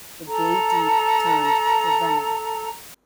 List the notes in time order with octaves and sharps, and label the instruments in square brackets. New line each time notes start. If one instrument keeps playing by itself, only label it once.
[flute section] A4 A#5